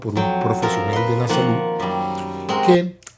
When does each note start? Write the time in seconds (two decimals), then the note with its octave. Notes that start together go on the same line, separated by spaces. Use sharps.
0.15 F2 F#3 G5
0.62 F3 C#4 A4 A#4
0.93 B4 C6
1.29 D#3 F3 A#3 F#5
1.80 F#2 G3
2.49 G#3 C4 F#4 A#4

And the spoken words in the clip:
por un profesional de la salud que